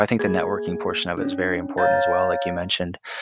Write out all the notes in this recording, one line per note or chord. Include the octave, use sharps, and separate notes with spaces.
A#3 G#4 G#6
C#4 D4
C#5 F5 A#5 G6 A6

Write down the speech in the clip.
I think the networking portion of it is very important as well, like you mentioned.